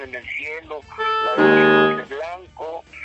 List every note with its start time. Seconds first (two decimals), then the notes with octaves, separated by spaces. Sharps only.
0.99 A4
1.37 D#2 G#3